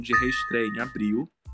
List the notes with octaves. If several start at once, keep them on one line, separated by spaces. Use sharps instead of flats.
D#6 A6 A#6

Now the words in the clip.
de reestreia em abril.